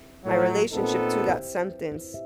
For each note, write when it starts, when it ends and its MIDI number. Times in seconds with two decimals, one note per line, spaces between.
0.24 0.61 45
0.24 0.61 54
0.73 1.34 46
0.73 1.34 59
0.73 1.34 60
0.73 1.34 63
0.73 1.34 69